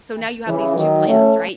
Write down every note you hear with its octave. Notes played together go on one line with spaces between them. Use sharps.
C#3 E3
D#3 F#3
A3 C#4